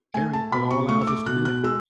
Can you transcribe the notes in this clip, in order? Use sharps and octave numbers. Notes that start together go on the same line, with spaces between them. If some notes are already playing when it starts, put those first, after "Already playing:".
A3 G#5
A5
B2 B5
C#6
A3 C#6
E6
D6
B2 F#6
F#6
G#3 E6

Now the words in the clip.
Carry it. The law allows us to do it.